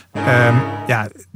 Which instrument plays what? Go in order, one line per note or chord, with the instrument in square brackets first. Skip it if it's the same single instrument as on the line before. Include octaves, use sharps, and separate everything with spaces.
[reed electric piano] G#2 [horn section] C#3 [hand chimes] D4 D#5 G#5 [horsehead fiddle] E4 A#4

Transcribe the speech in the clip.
ehm, ja,